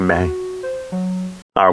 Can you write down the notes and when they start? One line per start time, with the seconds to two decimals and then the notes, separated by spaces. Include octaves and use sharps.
0.09 F#4
0.63 C5
0.92 F#3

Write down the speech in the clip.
may? Are